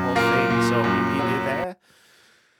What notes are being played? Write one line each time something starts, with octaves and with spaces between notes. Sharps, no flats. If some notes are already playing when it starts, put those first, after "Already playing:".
Already playing: F#2
A#2 A#3
A#2
F#2
F#3